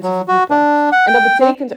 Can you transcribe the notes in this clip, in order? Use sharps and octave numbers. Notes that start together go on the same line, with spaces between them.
F#3
F#4
D4
F#5
G5
C4